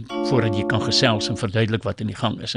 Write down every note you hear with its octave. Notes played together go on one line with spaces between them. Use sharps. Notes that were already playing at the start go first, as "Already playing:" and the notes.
A3 D4 F4 C#5 F5 C#6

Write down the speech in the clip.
voordat jy kan gesels en verduidelik wat in die gang is.